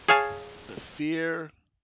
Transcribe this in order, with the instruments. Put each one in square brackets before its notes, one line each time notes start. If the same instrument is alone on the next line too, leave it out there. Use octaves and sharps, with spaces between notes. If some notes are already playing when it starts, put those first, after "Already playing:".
[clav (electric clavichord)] G#4 C#5 F5 G#5 A5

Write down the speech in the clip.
the fear